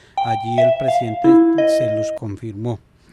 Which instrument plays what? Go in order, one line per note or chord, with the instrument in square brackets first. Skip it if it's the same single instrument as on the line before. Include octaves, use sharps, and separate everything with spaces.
[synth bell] G5
E5
F5
E4
D#5